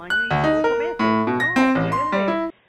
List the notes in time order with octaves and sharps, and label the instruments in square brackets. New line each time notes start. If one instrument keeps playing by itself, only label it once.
[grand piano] F#6
D2
D#4
A#4
A2
B2
A#6
C4
A1
C6
G3
E4